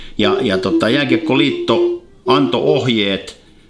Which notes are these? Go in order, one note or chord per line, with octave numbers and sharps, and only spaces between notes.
F#4
G4
F#4
E4
D#4
E4
D#4
E4
F4
F4
F#4
F4
G#4
G4